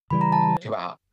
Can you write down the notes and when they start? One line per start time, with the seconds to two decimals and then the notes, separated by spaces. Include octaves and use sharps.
0.10 C#3 E3 G3 B5
0.21 A#5
0.32 A5